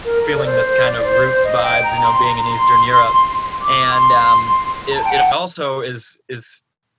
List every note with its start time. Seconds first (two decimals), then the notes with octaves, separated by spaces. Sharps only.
0.05 A#4
0.25 A4
0.37 D5
0.45 C5
0.64 C5
0.84 D5
1.04 C5
1.24 C5
1.44 D#5
1.63 G5
1.83 A#5
2.04 C6
2.23 A#5
2.43 C6
3.61 D6
3.91 C6
4.91 A#5
4.95 A5
5.05 G5
5.10 F#5